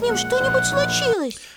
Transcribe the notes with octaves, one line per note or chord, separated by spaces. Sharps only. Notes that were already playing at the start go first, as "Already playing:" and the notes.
Already playing: A#1 G#3
A#2 F#5
A#1
A#1